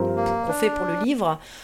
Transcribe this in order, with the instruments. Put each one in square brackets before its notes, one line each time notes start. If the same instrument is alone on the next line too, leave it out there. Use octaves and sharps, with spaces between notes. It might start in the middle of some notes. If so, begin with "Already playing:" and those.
Already playing: [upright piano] G2 F3 C4 G4 A#4
[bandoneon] A#3
D4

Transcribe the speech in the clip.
qu'on fait pour le livre.